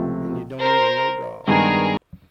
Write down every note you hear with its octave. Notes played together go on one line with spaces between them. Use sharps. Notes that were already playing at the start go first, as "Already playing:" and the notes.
Already playing: C#2 C3 F3 A3
A#4 C5
G2 D#3 G#3 B3 D4 G#4 A#4